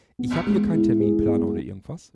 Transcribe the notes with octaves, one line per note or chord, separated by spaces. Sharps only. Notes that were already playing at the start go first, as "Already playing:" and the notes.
B3
G#3
E4
G#4
B3